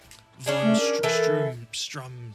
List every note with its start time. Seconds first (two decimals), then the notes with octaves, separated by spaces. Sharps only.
0.46 C#4 D4 G#4
0.63 A3
0.80 A#4
1.03 E3 A4